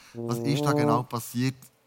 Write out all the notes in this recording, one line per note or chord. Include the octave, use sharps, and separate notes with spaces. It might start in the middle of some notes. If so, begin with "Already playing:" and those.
A#2
D3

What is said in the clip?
was ist da genau passiert?